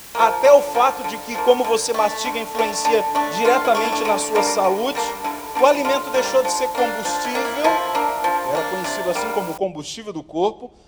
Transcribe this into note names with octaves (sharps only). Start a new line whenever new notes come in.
F3 A#3
D3 D4
F3 A#3
D3
F3 A#3
D3
A3 D4
D3
A3 D4
D3 D4
A3 D4
D3 F4
E4
A3 D4
E4
D4
D3 D4
G3 A#3 D4
D3
G3 A#3 D4
D3 E4
G3 A#3 D4
D3 F4
G3 A#3 D4
F3
A#3 D4
F3
E4
A#3 D4
E4
F3 E4
A#3 D4
F3
A#3 D4
C3 D4
G3 A#3